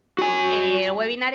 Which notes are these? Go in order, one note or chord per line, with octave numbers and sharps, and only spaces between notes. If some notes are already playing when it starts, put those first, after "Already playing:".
F#4 G#5